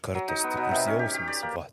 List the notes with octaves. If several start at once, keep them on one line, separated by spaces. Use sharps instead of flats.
F#3
D#4
B3
B2
C3
C#4
G4
G4
D5
A#3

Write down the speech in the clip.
karto stiprus jausmas, va,